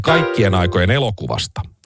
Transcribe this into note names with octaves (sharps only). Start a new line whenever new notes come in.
F4 G4 A#4 B4 C#5 D#5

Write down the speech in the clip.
kaikkien aikojen elokuvasta.